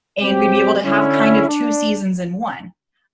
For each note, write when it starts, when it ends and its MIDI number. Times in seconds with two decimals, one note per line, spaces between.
0.21 0.79 47
0.21 0.79 54
0.21 0.79 60
0.21 0.79 67
0.84 1.45 50
0.84 1.45 61
0.84 1.45 64
1.48 1.97 62